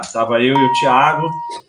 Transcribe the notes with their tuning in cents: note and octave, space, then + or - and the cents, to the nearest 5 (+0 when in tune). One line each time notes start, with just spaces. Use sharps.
A#5 +25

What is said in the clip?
Estava eu e o Thiago